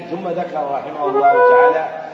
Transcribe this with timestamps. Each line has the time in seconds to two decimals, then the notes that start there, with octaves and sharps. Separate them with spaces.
1.04 G4
1.13 G#4
1.23 F5
1.33 B4